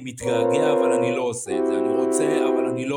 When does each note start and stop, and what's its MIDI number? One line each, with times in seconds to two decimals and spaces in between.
0.24 1.25 60
0.24 1.25 65
0.24 1.25 70
0.24 1.25 71
0.24 1.25 73
1.48 2.91 60
1.48 2.91 64
1.48 2.91 66
1.48 2.91 67